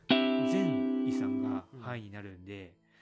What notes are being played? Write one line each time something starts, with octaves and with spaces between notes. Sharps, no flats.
C4 D4 E4 G4 E5